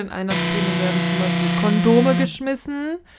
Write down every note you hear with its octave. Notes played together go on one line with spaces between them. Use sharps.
F3 B4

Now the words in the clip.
In einer Szene werden zum Beispiel Kondome geschmissen,